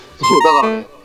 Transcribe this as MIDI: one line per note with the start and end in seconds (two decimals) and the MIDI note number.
0.23 0.37 84
0.40 0.61 82
0.62 0.79 57